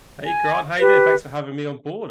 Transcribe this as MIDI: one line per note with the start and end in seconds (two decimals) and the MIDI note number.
0.25 0.61 80
0.79 1.15 67
0.79 1.15 71